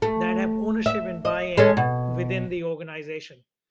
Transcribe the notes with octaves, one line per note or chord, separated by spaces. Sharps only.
A3
E5
D#5
G#3 C#4 A4
B2